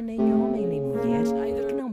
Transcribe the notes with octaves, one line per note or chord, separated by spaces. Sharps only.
C3 A3
C#3
A#3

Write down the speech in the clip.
nem homem nem mulher, que não